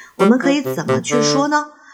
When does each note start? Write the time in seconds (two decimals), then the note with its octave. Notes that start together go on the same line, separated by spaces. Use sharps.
0.20 G3
0.43 F3
0.65 C3
0.88 C3
1.11 D3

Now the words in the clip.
我们可以怎么去说呢？